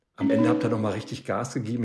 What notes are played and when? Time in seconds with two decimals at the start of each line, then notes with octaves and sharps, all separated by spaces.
0.21 C#4
0.30 C#5
0.39 D#4
0.48 B4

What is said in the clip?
am Ende habt ihr noch mal richtig Gas gegeben.